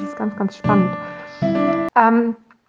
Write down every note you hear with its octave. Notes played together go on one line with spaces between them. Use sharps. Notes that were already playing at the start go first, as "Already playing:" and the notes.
Already playing: D4
C3 F3 A3 D4
D3 G3 C4 E4
D4
E4